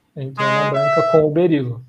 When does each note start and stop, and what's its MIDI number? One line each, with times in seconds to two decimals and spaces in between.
0.38 0.68 56
0.74 1.16 76